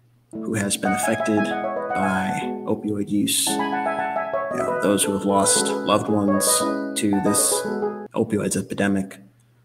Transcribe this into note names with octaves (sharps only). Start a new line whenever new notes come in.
A3 E4
D#5 F#5
E5 G#5
E5 G#5
G#3 B3 E4 E5 G#5
D#5 F#5
C#5 E5
B4 D#5
D#5 F#5
E5 G#5
F#5 A5
F#5 A5
G#3 B3 F#4
G#3 C#4 E4 F#5 A5
G#5 B5
F#5 A5
E5 G#5
F#5 A5
E5 G#5
C#5 E5
B3 F#4 D#5
E5
B4 D#5
A4
A4
B4
G#3 C#4 F#4 A4
G#4 B4
G#4
C#5
B4 D#5
B4 D#5
G#3 C#4 E4 B4 D#5
F#5 A5
B4 D#5
A4 C#5
G#4 B4
G#3 B3 F#4 A4
G#4